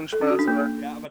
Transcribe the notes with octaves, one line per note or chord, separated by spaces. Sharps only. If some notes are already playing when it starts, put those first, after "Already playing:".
A4
C#4
F#4
D4
A#3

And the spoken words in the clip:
ein Spaß, aber Ja, aber